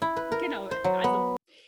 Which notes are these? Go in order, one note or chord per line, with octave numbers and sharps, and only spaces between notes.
E4
B4
A#4
C5
F#3
B3